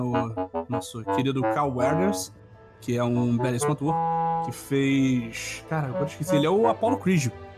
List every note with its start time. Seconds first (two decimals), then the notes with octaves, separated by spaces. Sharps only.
0.13 F#2
0.37 F#2
0.54 E2
0.72 F#2
1.07 G2
1.42 A2
1.76 F#2
3.15 G2
3.39 B2
3.61 D3
3.85 E3
5.93 F#3
6.28 F#3
6.63 A2
6.87 G2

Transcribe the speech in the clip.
O nosso querido Carl Werders, que é um belíssimo ator, que fez. Cara, agora esqueci. Ele é o Apollo Creed.